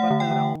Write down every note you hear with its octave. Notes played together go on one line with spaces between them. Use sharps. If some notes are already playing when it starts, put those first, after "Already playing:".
Already playing: A3 F#5
D3
G5
D3